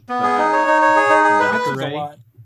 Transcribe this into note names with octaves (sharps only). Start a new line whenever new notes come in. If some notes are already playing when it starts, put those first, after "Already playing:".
B3
G#4
D#4
C#5
D#4
C#5
G#4
D#4
G#4
B4
B4